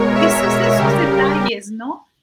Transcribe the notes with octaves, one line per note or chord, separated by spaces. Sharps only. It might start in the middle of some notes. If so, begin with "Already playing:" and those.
Already playing: B2 G#3 A#4 C#5
C#5 E5
C#3 G3 G4 A#4